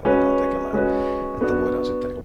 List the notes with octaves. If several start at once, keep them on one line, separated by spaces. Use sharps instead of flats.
G#3 C#4 F#4 B4
G#3 C#4 F#4 B4
B3 D4 F#4